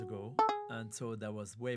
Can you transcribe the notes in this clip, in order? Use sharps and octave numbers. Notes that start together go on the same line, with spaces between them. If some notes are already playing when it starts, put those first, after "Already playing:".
Already playing: F#4
A4
G#4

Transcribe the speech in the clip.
ago and so that was way